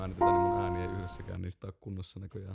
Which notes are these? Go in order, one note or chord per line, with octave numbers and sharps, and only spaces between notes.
F4 F5 A#5 C6